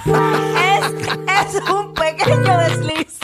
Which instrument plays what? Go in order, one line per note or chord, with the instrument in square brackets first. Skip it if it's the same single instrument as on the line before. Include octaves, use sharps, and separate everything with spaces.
[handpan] D#3 G4 A4
A#2 D3 B4 C5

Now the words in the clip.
es, es un pequeño desliz.